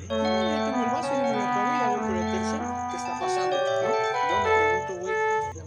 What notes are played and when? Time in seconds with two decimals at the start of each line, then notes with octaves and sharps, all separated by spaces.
0.10 A3 C#5
0.25 F#5
0.41 E5
0.56 G5
0.71 B3
1.03 C#4 A5
1.14 G5
1.24 F#5
1.34 B3 G5
1.65 G5
1.75 A5
1.86 A5
1.96 A3
2.22 F#5
2.27 G5
2.59 B3
2.90 G5
3.05 A5
3.20 F#4 G5
3.36 D5
3.52 G4 C#5
3.67 E5
3.82 A4 F#5
3.93 G5
4.04 G5
4.13 B4 F#5
4.30 E5
4.44 A4 D5
5.07 A4